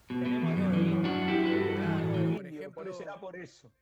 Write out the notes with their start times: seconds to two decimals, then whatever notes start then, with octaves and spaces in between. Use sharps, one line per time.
0.10 B2
0.25 B2
0.41 E2
0.56 F#2
0.73 E3
0.88 F#2
1.04 F#2 D4 F#4
1.19 F#2
1.28 E4 G4
1.36 F#2
1.45 B4
1.51 G2 F#4 A4
1.68 G2
1.84 E3
1.99 A2
2.14 E3